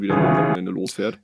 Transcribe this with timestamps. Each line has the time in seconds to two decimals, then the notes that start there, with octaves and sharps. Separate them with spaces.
0.10 D#2 C#3 E3 G#4
0.22 F#4
0.34 G#4